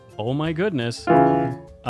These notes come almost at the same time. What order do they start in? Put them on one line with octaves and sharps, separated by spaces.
F4 E3 C#3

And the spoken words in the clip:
oh my goodness, Uh-uh.